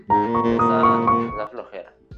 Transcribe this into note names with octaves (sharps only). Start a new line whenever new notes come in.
G#2 A#5
A#2
C#6
A#2
A#2 D#6
C#6
A#2 C#6